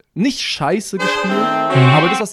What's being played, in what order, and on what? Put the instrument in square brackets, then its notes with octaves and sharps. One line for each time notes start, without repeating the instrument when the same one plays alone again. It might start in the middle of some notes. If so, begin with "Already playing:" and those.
[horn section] D4 G#4 C5
D#3 A3 C4
[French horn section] C4 [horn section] C#4 F#4